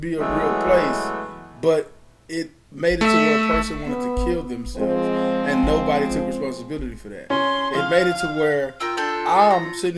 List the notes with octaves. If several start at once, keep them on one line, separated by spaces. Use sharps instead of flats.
E3 F#3 G#3 A3 B3
A3 E5
B3
F3 G#3 C4
C#4 C6
F3 F5
F4 A#4 G5 E6
D4 A4 G5
F4
A#5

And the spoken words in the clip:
be a real place, but it made it to where a person wanted to kill themselves and nobody took responsibility for that. It made it to where I'm sitting